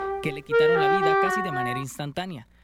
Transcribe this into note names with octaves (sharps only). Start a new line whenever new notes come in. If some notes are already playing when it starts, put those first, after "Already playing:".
Already playing: G4
A#4
G4
G4
F#4
F#4